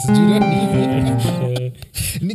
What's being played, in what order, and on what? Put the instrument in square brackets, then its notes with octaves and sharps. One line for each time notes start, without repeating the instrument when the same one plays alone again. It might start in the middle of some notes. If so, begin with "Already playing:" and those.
Already playing: [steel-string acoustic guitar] G5
G#3
C3
G3 G5
C3
C3
A#2
A#2
F3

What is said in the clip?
sijui ni